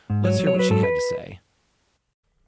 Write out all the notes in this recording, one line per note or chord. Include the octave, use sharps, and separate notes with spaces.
G#2
F#3 C#5
F#3
C#5
F#3 B4
G#2 A4
B4